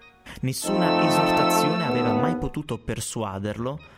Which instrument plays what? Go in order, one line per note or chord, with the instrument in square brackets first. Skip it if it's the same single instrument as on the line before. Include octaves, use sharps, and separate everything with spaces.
[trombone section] F3 C4 D#4 [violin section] A3 A4 E6
[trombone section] D#2 B3